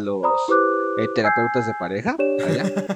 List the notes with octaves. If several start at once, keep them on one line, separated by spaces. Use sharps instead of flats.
C5 D5 A#5 B5 D#6
E4 G4 B4 C5 D6 F#6
G#5 E6 G6 G#6 C7
D4 G4 C#5 D5 E7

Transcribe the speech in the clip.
los eh, terapeutas de pareja allá.